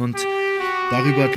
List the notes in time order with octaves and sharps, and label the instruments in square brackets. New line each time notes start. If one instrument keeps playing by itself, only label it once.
[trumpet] G4
F#4
G4